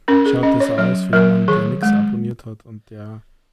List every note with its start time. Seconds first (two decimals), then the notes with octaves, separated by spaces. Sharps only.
0.08 C#4 A#4
0.25 G#4
0.43 C#4 D#5
0.60 C#5
0.78 F#3 C#5
1.13 F#3 A#4
1.48 D#3 G#4
1.83 G#3